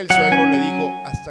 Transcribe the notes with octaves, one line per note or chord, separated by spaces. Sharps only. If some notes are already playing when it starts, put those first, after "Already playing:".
F#3 F#5
C#4 G#5
F#3